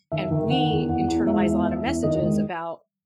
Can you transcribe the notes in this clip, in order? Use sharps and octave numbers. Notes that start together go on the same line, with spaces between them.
D#3 E5
D#3
D#3 F#5
E2
E2 F#5
E2
G#3 E5
E2
E2 E5
E2
D#3 D#5
G#3